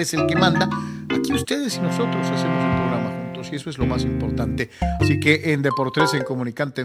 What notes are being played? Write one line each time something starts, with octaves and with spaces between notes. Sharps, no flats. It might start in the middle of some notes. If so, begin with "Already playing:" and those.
F2 D3 D#4 F4 C#5 E5
D3 G#3 B3 E4 C#5
G#3 A#5 D#6 A6
B5 C#6 D6 F#6
C4 C#4 E4 G4 A#4
F2 C3 A#4
C3 F3
D#2 C3
C#2 F3 F5
G2 D3 D#4 F4 A#6 E7
C6
G4 C5 G5 A5 B5 F6
A#4 C5